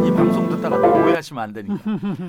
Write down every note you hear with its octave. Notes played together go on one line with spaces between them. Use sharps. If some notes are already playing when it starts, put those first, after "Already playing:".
Already playing: F3 G3 A3 B3
F3 A3
G4 B4
F4 A4
E4 G4